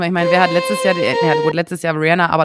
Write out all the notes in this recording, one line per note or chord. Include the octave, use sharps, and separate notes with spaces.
C5
A#4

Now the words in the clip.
Weil ich meine, wer hat letztes Jahr, die, äh, na gut, letztes Jahr Rihanna, aber